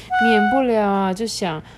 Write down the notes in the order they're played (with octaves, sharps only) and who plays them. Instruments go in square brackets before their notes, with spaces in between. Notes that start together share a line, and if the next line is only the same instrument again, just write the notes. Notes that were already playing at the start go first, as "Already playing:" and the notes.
[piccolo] F#5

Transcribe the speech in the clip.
免不了啊，就想，